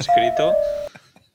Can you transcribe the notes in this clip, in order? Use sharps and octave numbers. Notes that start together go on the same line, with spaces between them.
F5
E5
D#5
D5